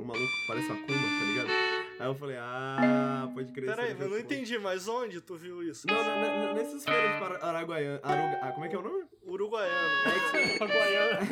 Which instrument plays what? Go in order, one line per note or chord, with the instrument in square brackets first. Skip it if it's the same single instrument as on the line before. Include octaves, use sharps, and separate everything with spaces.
[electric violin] D6
D#4
D4 D6
F#4 A4
[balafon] B3 D#5
[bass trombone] D4 [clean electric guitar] G#4
[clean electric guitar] D3 D4 [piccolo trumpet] D#5
[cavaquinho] F#4 G5
[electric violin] C#5
C#7
D5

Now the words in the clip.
um maluco que parece uma Akuma, tá ligado? Aí eu falei, ah, pode crer. Peraí, eu não entendi, mas onde tu viu isso? Não, na, na, nessas feiras de Araguaiana. Aruga, ah, como é que é o nome? Uruguaiana. É, Araguaiana.